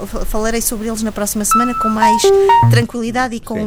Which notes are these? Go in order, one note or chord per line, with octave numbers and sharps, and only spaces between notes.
E6
A#5
G4
A#5
A#2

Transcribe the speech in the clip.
falarei sobre eles na próxima semana com mais tranquilidade e com Sim.